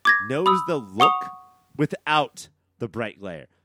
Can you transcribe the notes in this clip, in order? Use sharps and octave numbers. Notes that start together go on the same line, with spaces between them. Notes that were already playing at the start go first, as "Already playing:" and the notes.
D6 G#6 A#6
B5 D#6 E6
F#5 C#6 D#6 F7